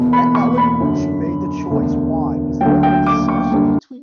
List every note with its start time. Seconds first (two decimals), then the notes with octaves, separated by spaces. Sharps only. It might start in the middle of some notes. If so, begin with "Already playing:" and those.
Already playing: E1 E2 B2
0.13 B5
0.35 C#6
0.58 B5
0.80 F#2 D3 F#3 C#4
1.70 E1 D2 D3
2.61 D2 D3 F#3 G5
2.83 G5
3.06 D6
3.28 C#6
3.51 F#2 D3 G3 A#3